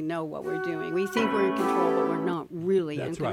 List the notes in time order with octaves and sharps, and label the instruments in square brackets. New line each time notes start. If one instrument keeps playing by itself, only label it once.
[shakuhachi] F#4
[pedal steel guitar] A3 C#4 B4
[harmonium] B3 G4 A4 [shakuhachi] E4